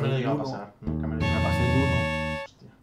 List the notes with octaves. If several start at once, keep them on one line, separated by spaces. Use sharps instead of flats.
D#2
F2 A#2 C#5 A5